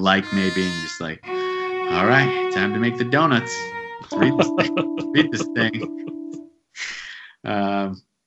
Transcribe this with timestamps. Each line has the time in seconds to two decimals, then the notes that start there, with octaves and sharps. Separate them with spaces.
0.22 D#4 F4
1.25 F#4
3.38 A#4
4.12 D4 E4